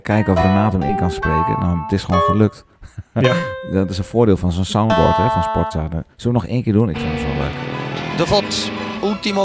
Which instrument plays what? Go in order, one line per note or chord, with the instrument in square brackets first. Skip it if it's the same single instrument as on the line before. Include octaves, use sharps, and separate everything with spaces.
[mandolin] D#4
D4 F#4 B4 E5
G4
A3 A4 G6
G#4 D5 C#6
[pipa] C5
A3
[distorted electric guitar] C#2 B3 [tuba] A#3
[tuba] E1
[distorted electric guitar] D#2 F4
[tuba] G#2 [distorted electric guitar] G3 A3